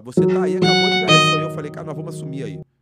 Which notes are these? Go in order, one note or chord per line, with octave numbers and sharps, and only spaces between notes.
F#3
F#3 F#5
D#3 D#5